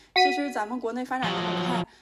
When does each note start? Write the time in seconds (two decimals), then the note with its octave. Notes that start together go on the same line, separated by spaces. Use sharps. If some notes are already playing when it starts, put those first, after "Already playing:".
0.16 F#4 B6 D#7
1.24 F3 F#3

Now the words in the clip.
其实咱们国内发展那么快，